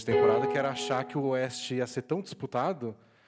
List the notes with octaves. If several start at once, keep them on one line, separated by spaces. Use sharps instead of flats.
B3 G#4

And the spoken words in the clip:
de temporada, que era achar que o Oeste ia ser tão disputado